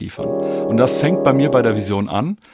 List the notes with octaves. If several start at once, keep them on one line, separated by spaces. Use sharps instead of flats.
D#3 G3 C#4 F4 G#4 C#5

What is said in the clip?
liefern. Und das fängt bei mir bei der Vision an.